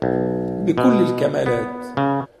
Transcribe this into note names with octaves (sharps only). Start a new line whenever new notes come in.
B1
B2
B3
C#3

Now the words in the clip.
بكل الكمالات